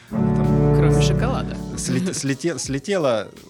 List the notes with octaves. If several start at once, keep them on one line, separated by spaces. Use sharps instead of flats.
A#1 D3 F#3 A3